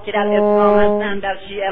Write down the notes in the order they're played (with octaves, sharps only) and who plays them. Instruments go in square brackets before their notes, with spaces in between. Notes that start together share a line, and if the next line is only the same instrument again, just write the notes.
[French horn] G#3